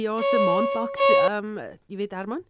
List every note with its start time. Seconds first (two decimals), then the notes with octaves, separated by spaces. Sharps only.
0.19 C#5
0.97 C#5